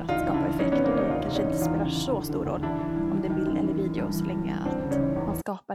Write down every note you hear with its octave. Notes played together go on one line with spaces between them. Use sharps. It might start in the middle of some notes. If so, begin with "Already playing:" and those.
Already playing: E3
D2 D#4 F4
C#3
D4 E4
E3
F2 C#4 D#4
B3 C#4
C3
A#3 C4
D#3 C#4 D#4
D2 D#4 F4
C3
C#4 D#4
E3
E2 D#4 F4
C#3
E3
D3
D3
D2
E3 D4 E4
E3
G2
D#3
D#3
F#2
E3
E3
G2
E3
E3
G2
D2 C4 D4
C#3
C#4 D#4
E3
E2